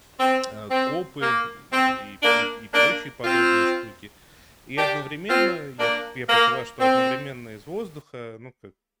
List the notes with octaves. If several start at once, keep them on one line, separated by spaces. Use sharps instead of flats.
C4
C4
A#3
C4
A#3 D4
A#3 D4
C4 F4
D4 G4
C4 F4
A#3 D4
A#3
C4